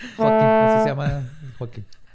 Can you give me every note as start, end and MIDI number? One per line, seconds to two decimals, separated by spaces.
0.20 0.87 57